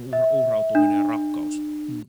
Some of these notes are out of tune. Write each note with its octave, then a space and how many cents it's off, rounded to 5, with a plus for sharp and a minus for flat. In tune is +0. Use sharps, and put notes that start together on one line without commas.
E5 -25
D4 +40